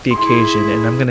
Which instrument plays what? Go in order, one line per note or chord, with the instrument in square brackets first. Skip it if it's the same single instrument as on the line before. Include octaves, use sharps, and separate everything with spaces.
[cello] E4 G#4 [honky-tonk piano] C6